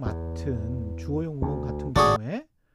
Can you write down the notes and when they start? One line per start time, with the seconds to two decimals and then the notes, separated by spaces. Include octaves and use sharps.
0.06 E2
1.42 D2
1.96 G#1 A2 C#3 D4 F#4 G#4